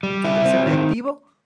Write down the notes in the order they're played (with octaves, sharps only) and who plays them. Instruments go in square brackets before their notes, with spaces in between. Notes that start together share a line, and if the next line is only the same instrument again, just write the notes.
[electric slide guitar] G3
E4
C4
D#3